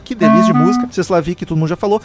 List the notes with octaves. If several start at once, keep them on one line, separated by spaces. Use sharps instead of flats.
A3
B3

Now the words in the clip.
Que delícia de música. Ceslavi, que todo mundo já falou.